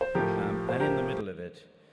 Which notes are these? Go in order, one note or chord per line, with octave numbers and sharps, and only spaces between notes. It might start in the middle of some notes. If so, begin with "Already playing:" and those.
C5
A2 F3 G4 A#4
C5
G4 A#4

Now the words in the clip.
Um, and in the middle of it